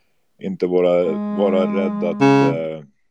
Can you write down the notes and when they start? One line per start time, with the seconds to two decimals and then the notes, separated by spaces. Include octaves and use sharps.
1.02 G#3
2.21 C#3